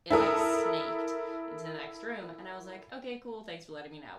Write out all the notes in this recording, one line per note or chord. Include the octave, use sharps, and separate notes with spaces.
E4 A4 A#4 D#6